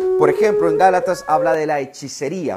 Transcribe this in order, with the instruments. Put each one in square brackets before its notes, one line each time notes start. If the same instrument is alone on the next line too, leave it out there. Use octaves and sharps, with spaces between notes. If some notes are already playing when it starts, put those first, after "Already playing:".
Already playing: [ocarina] F#4
A#4
G#4
A#4
C#5
C5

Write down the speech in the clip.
Por ejemplo, en Gálatas habla de la hechicería.